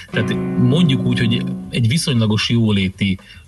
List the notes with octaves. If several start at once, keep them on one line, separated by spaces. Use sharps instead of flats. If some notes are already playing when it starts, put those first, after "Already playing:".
C3 F#3